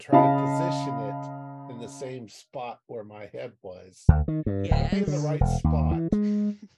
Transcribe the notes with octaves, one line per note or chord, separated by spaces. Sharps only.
C#3 D#5 F5 A5 B5
D2
D#3
G2
D1
G3
D3
E1
D#2
E3
G#3